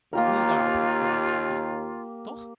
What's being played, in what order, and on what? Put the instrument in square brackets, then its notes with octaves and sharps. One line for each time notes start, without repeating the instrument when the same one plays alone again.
[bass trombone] D#2 [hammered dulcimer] A#3 G4 A#4 [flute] F4